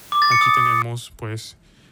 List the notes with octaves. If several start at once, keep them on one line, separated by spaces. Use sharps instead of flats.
D6
A6
C#7
D#6